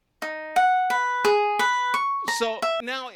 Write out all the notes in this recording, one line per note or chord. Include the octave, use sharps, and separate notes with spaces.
D#4
F#5
B4
G#4
B4
C#6
A#5
E5